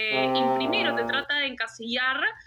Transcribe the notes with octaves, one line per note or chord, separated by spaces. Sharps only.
C3
A#2